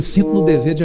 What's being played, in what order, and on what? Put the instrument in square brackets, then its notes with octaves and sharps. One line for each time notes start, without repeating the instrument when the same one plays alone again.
[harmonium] D#3